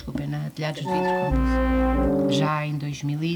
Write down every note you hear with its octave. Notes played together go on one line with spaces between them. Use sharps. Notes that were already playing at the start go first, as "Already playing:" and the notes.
F#3 A5
A#1 C4
D3 G3 C#4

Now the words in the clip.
na Telhados de Vidro, como disse. Já em